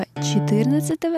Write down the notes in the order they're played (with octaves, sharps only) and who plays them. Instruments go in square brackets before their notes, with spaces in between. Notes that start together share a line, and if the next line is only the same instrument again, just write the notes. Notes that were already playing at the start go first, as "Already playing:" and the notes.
[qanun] D3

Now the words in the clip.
14